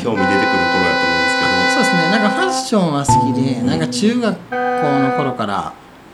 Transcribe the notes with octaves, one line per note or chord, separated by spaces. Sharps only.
C4 B4
A#2 C#3 B3 A5
B3 G5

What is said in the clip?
興味出てくる頃やと思うんですけど、そうですね。なんかファッションは好きで、んなんか中学校の頃から